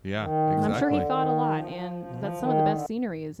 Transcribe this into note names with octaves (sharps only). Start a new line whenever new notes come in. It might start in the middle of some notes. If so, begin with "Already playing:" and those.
F3
D#3
D3
D#3
F3
F3
F3
F3
D#3
D3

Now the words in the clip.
yeah, exactly. And I'm sure he thought a lot, and that's some of the best scenery is